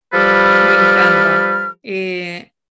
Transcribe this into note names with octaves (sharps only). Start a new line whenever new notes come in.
F3 G3 G4 A4 B4 F6